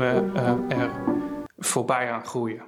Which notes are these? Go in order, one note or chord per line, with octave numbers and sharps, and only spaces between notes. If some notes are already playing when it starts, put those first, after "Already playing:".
A#3
F#3 G3
F#3 B3
A#2 C#4
F#3 D4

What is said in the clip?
we eh, er voorbij aan groeien.